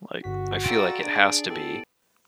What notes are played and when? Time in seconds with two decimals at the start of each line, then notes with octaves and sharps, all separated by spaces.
0.24 G1 F#4 B6
0.64 A4 D5 F5 G5 A#5 C6 A6 D7
1.03 D4 G#4
1.49 B3 E4 G4 A4 D5